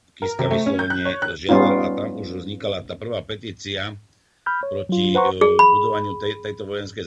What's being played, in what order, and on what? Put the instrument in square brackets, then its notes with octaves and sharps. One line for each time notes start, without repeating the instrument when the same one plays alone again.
[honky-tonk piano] A#4
C3
A3
C#4
G6
F#6
C#5
F#6
[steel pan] G3 B3 C#4 D#4 F4
[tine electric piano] B5 F6 G6
C#5
F#3 F4
B4 C5 F#5 A#5 C6 C#6
[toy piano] G#4
B5